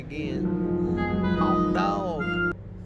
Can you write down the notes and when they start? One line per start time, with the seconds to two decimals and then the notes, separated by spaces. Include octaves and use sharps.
0.13 D#3
0.23 F3
0.34 F#3
0.45 F3
0.55 D#3
0.64 G#3
0.76 G#3
0.86 B3
0.96 G#3 G#4
1.09 F#3
1.23 F3 B4
1.37 D#3 D#5
2.20 F3 F5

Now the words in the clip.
again. Hot dog.